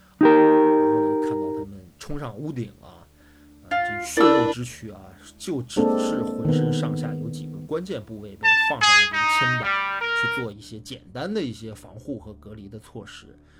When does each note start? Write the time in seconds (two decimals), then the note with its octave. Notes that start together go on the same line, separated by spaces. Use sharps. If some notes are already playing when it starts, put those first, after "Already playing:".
0.21 D#4 G4 A#4
3.71 F4
4.17 D4 E4 A#4 B4 D5 E6
5.76 G#3 A#3 C4 D4 A4
6.45 D#3 B3
8.44 A5
8.82 G#4
9.12 D#4
9.63 G3
10.01 A#4